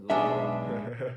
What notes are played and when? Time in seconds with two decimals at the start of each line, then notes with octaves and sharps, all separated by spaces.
0.10 B1 G#3 D4 E5